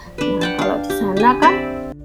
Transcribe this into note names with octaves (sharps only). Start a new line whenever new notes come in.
D4 B4
F#5 G5 A5
D4 F5
G4
G4 G#5
C4 D5 E5 B5